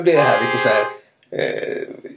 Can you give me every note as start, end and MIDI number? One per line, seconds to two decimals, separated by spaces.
0.16 0.95 67
0.16 0.95 68
0.16 0.95 72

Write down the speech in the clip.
blir det här lite så här. Eh,